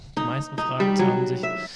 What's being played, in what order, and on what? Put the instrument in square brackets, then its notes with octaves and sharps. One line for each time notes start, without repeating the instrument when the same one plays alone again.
[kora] D#4
D#4
G3
F#3
E5